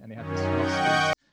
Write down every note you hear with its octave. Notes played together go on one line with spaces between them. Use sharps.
F#2 D#3 C#4
D#5 F#5 G5 C#6 G6